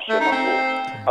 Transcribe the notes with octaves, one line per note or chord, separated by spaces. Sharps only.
A3
D#4
C4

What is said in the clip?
שהם אמרו. כן.